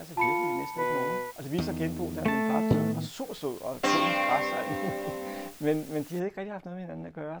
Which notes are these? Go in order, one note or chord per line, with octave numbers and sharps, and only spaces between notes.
F4 A5 B5 C#7
B2 B4
E2 D#3
A3 A5
A2 D#3 B3
G2 C4